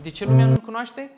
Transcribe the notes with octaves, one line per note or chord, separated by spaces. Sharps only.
C3